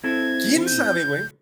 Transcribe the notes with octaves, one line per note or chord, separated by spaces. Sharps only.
C4 E4 A4 G#6
G6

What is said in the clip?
¿Quién sabe, güey?